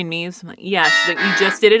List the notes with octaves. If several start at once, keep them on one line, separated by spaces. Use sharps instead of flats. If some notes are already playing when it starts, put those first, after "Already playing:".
D4 E5 A5 A#5
A3 C4 D#4 E4 F#4 G#4